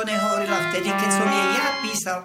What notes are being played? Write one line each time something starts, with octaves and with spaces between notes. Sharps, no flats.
E5
F4
G3
C#4
C6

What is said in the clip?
nehovorila vtedy, keď som jej ja písal